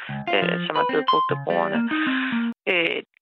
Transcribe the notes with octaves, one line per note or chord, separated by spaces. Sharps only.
C#2
F4
F3
B4
C4
C6
C#3
G3
A#3
D#4
C4
A#3